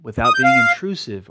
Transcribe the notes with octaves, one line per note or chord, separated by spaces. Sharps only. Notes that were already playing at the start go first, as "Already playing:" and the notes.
D#6
G6
F5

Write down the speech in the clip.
without being intrusive